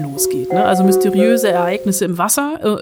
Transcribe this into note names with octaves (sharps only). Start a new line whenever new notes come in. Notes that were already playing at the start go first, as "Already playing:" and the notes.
Already playing: F5
F#4
C5 F#5
F#4
C5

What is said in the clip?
losgeht. Ne? Also mysteriöse Ereignisse im Wasser.